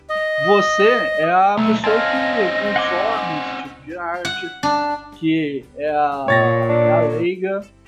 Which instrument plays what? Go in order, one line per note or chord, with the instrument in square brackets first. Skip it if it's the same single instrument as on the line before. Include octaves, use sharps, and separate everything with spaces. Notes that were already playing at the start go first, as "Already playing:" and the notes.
[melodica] D#5
[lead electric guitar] B1 [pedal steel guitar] A3 [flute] E6
[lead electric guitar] C4 C#4 [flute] D#5 [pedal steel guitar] F5 G#5 A5
[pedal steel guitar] F#5 G#5 D6
[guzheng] F#5
D4
[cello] A#2 [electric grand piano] C#5 A6 A#6
[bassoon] D4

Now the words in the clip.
Você é a pessoa que consome esse tipo de arte, que é a, é a leiga.